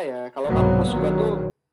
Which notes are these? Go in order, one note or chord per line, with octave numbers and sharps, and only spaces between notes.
C2 G#2 B2 F#3 A#3 B3
A#1 A#2 D#3 F#3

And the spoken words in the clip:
ya? Kalau kampus gua tuh